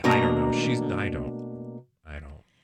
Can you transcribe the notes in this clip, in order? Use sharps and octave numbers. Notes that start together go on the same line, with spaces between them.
B2 A3 A#3 D4 A#5